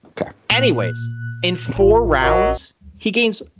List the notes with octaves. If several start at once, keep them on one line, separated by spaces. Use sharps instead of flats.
A#2 F#6
A1 F4
F#3 A#4 D#5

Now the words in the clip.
Okay. Anyways, in 4 rounds, he gains